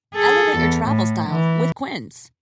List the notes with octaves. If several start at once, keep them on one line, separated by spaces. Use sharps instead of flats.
G#4 A4
E2
A2
E3